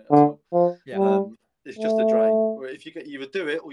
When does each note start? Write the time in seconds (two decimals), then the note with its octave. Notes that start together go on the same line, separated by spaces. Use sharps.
0.11 D3
0.53 F3
0.95 G3
1.79 A3